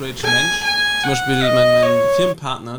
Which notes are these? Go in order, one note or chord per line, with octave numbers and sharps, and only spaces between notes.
G#5
G#5
F#5
D#5
C#5